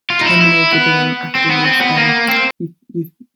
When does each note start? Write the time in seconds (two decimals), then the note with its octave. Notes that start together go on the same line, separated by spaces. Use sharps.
0.10 F4
0.21 D#4
0.26 E4
0.41 E4
0.73 B3
1.35 C4
1.50 B3
1.65 C4
1.81 B3
1.97 A#3
2.29 C4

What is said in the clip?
terminal dribbling after you've um, you've, you've